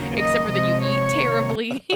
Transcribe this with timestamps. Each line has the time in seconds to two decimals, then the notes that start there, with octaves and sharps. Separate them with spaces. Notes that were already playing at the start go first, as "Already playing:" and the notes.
Already playing: D#2 C#3 F#3 A#3
0.16 D#5
0.48 C3 F3 G#3 D#5
0.81 C#5
1.13 C3 D#3 A#3